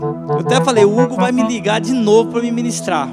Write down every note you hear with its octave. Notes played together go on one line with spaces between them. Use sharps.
D3
D3
D3
E3
C3
E3
F#3
A3